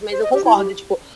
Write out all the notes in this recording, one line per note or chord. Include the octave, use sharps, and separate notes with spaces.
C5
D#5
G4
E4
G4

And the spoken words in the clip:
Mas eu concordo, tipo,